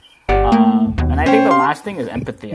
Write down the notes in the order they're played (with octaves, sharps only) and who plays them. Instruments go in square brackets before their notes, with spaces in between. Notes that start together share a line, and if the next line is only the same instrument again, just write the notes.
[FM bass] G1 [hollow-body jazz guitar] G4 D5 F#5
[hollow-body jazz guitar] A3 [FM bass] A#3
[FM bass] D#2 [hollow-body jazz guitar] B2
[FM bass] C#4 [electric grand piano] C5 C#5 G5
[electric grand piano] G4 F5 C6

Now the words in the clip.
Um, and I think the last thing is empathy.